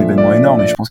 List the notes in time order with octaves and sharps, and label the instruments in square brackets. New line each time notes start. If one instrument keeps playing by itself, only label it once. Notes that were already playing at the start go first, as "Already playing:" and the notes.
Already playing: [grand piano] A#2 F3 A3 D4 E5
D5
D5